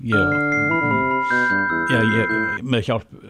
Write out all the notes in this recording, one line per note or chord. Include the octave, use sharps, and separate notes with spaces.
D3 F6
C7
C7
E3 B5
D3
C3 B5
B5
B2 G6
G2 G6
E2 E6
E2 G6
F2 C7
A2 G6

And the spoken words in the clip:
Ég, já, ég, með hjálp